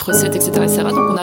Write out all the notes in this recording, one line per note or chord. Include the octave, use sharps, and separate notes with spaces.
G#1 G#2 G#3 D4 F#6
G#1 G#2 G#3 D4
C#6
G#3 D4 D6